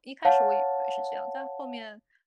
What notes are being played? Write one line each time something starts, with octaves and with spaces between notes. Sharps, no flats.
C#5 F5 F#5 A5